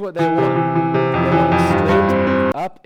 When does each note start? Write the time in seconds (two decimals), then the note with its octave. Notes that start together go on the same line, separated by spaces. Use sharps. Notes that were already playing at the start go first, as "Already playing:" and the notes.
0.19 E3
0.38 C3
0.56 E3
0.75 E3
0.94 C3
1.14 F2
1.32 E3
1.52 F2
1.70 G2
1.89 G2
2.08 C4
2.27 C4